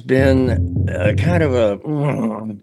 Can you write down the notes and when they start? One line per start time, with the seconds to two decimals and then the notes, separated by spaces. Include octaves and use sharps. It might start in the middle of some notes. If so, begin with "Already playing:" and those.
0.19 F2
0.48 F2
0.76 F#2
1.06 G2
1.27 F#2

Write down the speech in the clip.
been uh, kind of a mm,